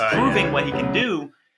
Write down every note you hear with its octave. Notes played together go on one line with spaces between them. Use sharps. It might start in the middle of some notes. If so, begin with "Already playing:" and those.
C#2 C#3 E3 G3
B4
C#5
B4
D2 C#3 F#3